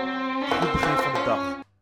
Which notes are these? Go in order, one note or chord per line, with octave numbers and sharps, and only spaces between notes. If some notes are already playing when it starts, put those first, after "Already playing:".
Already playing: F#3 C4
C#4
E3 C4
D#3
E3
F3
F3 C#4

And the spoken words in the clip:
Goed begin van de dag